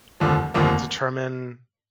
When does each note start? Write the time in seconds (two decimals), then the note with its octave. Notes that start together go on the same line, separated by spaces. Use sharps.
0.20 F1 D#2 D3 F3
0.54 F1 D#2 D3 F3 A#3